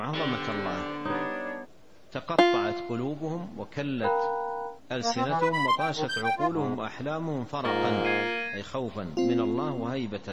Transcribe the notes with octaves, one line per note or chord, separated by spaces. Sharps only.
D3 B3 G4 C5 D5
G3 B3 D4 D#4 C#5
F4
A#4 F5 G5 A#5 B5 F#6
A#3
C4
E3
B4
B5
C6
G5
D#3
G6
G5
F4
G#2
G#2 A#3 F4 A#5 A6 A#6
G#6 C7 D#7
C4 F4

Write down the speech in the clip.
عظمة الله تقطعت قلوبهم وكلت ألسنتهم وطاشت عقولهم وأحلامهم فرقا أي خوفا من الله وهيبة